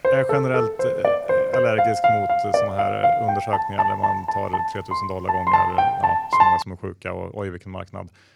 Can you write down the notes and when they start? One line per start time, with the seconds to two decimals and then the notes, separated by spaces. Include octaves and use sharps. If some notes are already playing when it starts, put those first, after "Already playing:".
0.05 C5
0.29 A4
0.54 A4
0.79 C5
1.05 D5
1.29 C5
1.53 C5
1.78 F5
2.04 F5
2.29 F5
2.54 D5
2.79 F5
3.04 F5
3.28 G5
3.53 A5
3.79 A5
4.03 A5
4.28 A5
4.53 A5
4.91 C6
5.29 A5
5.47 C6
5.53 A5
5.78 G5
6.04 A5
6.33 C6
6.40 A5